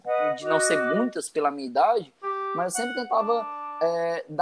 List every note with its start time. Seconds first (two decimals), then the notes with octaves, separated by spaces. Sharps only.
0.05 B4 D#5 F#5
0.42 F#4 D#5 D6
2.23 G4
2.75 F#5
3.15 D4